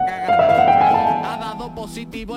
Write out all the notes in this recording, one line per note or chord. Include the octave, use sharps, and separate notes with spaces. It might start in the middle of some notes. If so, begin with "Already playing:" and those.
Already playing: F#5
F5
E5
F5
F#5
G5
G#5
A5